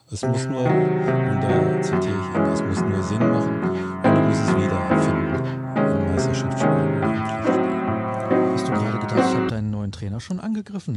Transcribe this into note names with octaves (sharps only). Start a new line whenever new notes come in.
C3
D#3 F#3
C3
D#3 F#3
F#2
E3 G#3 C#4
F#2
E3 G#3 C#4
F#2
D#3 G#3 C4 E4
F#2
D#3 G#3 C4 E4
C3
D#3 G#3 C#4
C3
D#3 G#3 C#4
A2
F#3 C4 D#4
A2
F#3 C4 D#4
G#2
F#3 C4 F#4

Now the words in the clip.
Es muss nur, und da zitiere ich ihn, es muss nur Sinn machen und du musst es wiederfinden im Meisterschaftsspiel oder im Pflichtspiel. Hast du gerade gedacht, ich habe deinen neuen Trainer schon angegriffen?